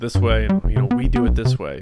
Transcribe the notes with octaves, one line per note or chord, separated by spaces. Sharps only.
G2
A#1
G3
F1
C3
B3
E1
B3
B1
C3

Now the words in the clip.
this way, and you know, we do it this way.